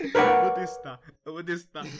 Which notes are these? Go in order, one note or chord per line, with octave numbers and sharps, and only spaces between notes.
A#4 B4 C#5 D5 F#5